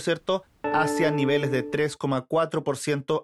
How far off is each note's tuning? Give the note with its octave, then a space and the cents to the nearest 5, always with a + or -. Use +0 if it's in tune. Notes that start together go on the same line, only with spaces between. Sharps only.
D4 +0 A4 +0 A5 +0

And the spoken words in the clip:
¿cierto?, hacia niveles de 3,4%